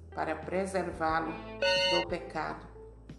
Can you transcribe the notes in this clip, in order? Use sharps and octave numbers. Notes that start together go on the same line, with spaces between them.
A3
C#5 A#5 F#6 C7